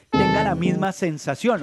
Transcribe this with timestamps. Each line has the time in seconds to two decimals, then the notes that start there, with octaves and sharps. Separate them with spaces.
0.13 E2 C3 D#3 G#3 C4 A4
0.64 D#3 G#3